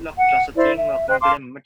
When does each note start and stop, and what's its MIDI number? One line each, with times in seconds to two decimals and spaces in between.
0.18 0.42 78
0.56 0.71 64
0.56 0.71 72
0.56 0.71 74
0.78 1.07 76
1.08 1.16 72
1.08 1.16 75
1.08 1.16 79
1.08 1.16 90
1.21 1.31 77
1.21 1.31 81
1.21 1.31 84
1.21 1.31 86